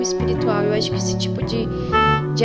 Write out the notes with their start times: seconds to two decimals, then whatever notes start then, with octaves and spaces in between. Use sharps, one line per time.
0.20 D#2 D#3
0.38 B2 E3
0.92 A2 F#3
1.41 B1 C3 E3
1.92 D2 A4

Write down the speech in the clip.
espiritual. Eu acho que esse tipo de, de